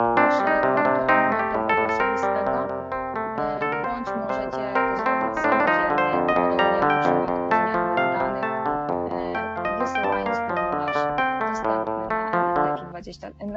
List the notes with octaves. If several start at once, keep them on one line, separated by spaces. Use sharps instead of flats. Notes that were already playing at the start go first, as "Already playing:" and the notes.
Already playing: A#2
C4 D4
G3
D#4
C3
D4
C3
C4 D#4
A3
G4
A2
A4
A2
A4
C4 A#4
G3
C3
C3
C4
A3
D3
D3 A4
A#4
C4 C5
G3
C3 C5
C3
C4 A#4
A3
C4
A2
D#4
A2 D4
C4
D4
F3 D#4
D3
C5
F2
D#5
F2
G3 A#5
D3
G5
F2
F2
A3 A5
F3
C3 F5
C3
A3 A5
D3
F2
F2
A3 G5
F3 F5
D#5
C4
G5
G2 A5
G5
A#3 F5
F3
D#5
D3
D5
D3
C4 G5
A3
A2
A2
A3
F3
D3